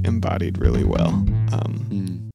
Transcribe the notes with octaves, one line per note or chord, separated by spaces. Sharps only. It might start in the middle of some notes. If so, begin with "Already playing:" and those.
Already playing: F#2
E2
F#2
E2
E2
G2
A2